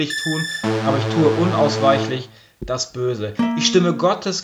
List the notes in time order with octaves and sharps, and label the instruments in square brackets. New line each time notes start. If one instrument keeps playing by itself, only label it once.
[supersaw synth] A6
A2
[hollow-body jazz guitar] A#3 E5